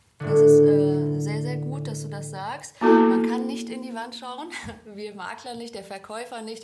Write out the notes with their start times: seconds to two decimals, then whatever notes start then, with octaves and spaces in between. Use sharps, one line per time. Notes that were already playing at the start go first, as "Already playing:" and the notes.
0.20 A2 D3
2.81 A#3 B3 E4 F#4 A4